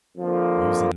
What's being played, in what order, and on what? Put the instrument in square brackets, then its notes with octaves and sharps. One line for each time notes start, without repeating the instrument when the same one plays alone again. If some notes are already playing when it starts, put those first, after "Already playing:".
[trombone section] F2 D3 F3 A#3